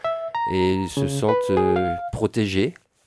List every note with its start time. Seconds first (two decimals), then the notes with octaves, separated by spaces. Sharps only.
0.04 E5
0.35 A#5
0.97 C#3
1.29 B4
1.57 G#4
1.76 F5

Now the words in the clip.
et se sentent protégés